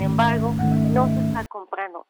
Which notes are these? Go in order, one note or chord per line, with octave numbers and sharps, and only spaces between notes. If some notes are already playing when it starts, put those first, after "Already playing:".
Already playing: G#2 D#3 A3 C#4
E5
G#2 D#3 A3 C#4 F#5
E5
D#5
E5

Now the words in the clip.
embargo, no se está comprando.